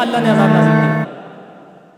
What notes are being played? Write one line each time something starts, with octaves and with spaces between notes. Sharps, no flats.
D#3 A3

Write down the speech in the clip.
اللہ نے عذاب نازل کیا۔